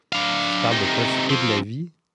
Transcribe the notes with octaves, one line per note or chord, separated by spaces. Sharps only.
D4 F5
C3 D#4
F3 C4